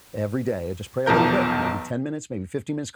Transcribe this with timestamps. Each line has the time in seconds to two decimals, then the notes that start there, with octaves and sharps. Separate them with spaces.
1.06 D#1 B1 E2 F3 A#4 G6